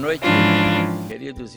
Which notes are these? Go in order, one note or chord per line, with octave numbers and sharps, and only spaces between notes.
G#2 E3 F3 C#4 D4 F4